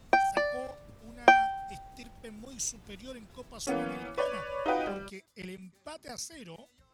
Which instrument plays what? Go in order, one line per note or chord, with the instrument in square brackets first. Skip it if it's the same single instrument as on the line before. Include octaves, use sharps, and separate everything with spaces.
[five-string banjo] G5
D5
G5
[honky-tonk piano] E3 A#3 B3 C#4
B4 C#5 D5
D#4 F4 F#4 B4 D#5 G5
G3